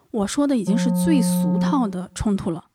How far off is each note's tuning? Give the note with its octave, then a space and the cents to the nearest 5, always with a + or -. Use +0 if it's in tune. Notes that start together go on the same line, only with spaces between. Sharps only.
F3 +45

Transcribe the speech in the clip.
我说的已经是最俗套的冲突了。